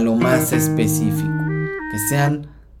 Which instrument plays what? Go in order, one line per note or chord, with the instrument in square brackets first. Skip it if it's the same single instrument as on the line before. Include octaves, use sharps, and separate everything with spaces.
[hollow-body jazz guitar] F3 [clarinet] G3
[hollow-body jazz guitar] D#3
[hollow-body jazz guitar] D#3 [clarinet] G#3
[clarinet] A#3
D4
G4
D#4